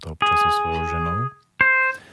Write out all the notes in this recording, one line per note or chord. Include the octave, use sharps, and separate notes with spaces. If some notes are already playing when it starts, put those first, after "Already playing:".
G#4
C5